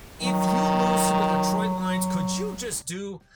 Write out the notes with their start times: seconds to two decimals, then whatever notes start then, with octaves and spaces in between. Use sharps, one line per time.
0.21 D#3 F#3